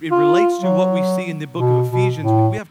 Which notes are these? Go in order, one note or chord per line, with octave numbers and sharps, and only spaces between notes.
F4
F#3
B2
B2
A2